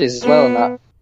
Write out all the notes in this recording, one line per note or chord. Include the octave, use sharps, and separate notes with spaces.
B3